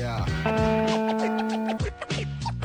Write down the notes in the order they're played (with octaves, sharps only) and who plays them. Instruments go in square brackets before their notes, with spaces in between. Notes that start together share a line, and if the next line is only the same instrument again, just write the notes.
[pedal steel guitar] A3